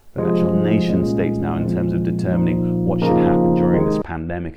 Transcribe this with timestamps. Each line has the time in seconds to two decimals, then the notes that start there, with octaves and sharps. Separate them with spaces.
0.17 C3 F3 G#3
0.88 C2 A#2 G#3 C#4
1.59 A#2 F3 G#3 C4
2.30 C2 A#2 F3 A#3 D#4
3.01 C#3 F3 A#3 D#4 A#4
3.73 C3 D#3 G#3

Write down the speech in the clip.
than actual nation states now in terms of determining what should happen during this pandemic